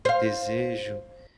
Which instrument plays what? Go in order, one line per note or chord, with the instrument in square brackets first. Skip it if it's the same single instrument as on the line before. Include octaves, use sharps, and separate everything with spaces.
[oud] C5 F5